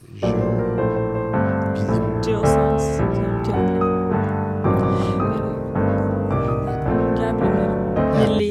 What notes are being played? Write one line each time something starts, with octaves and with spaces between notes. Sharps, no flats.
A#1 A#2 F#3 A3 D5
C5
A#4
A#1 A2 A3 C5
C5
C5
G2 D3 A3 C4
A#1 A2 A3
D2 D3 A3 C4 D5
A#1 A2 G3
F#2 F#3 A#3 F#5
D#6
G2 D3 A3
A1 G2 D#3 F#3 C4 D6
D6
D6
C2 C3 D#3 A3 C4 D#6
G1 G2 D#3 A3 C4
C2 C3 D#3 D6
D#6
F#5
A#1 A#2 A3 C4
G1 G2 F#3 A3
D2 D3 A3 C4 D#5
D5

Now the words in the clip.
Jeo Bilim Geoscience, yani geobilim. Yer bilimleri Union tamam. Yer bilimleri. Yer Birliği.